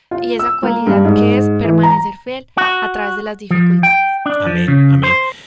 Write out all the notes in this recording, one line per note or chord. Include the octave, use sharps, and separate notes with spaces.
F4
E6
A#3
G2
G#2
E3
A#5
F#4
F3
G5
D4
F3
C#3
C5